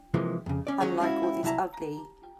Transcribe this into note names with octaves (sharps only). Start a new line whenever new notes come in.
C3 E3 F3 G#3 A#3
F2 C#3
C#4 D5
D#3 F#3 G#3 C#4 G#4 C#5
G#3 C#4 E4 F#4
C2 F#3 E4 A5 A#5